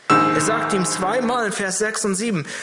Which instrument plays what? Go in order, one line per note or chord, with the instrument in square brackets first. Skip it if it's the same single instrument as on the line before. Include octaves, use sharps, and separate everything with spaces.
[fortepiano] A#1 D#2 G#2 [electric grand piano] E6